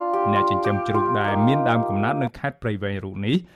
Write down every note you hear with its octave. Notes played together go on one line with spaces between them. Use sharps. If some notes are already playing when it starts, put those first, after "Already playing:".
Already playing: D4 F4
G4
F4
G4
F4
A#3 D#4 G4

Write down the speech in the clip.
អ្នកចិញ្ចឹមជ្រូកដែលមានដើមកំណើតនៅខេត្តព្រៃវែងរូបនេះ